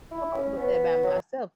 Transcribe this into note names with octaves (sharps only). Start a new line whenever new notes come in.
E4
C#4
B3
F#3